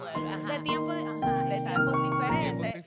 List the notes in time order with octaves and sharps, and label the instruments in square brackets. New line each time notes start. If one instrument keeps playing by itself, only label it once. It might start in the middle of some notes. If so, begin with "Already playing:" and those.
[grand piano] D#3 A#3 D#4 C6
D#3 A#3 D#4 C6
C3 D#3 A#3 G5
C3 D#3 A#3 F6
C#6
C#6
A#2 F3 A#3 C#4 A#5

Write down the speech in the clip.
vuelves. De ajá. De tiempo de, ajá, De exacto. tiempos diferentes.